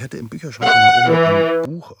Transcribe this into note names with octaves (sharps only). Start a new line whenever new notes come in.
F#5
E3